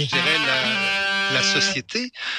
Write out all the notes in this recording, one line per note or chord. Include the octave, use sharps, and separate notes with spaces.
F3
G3
A3
A#3
A3
A3
G3